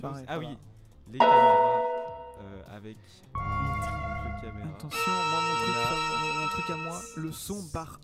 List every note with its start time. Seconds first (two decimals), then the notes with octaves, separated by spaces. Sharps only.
1.20 B4 E5 A#5
3.35 D1 G#2 F5 C#6
4.91 A#4 E6